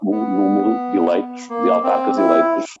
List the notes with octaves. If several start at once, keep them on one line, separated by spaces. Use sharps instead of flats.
B3
A#3
C4
E4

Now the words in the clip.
o número de eleitos, de autarcas eleitos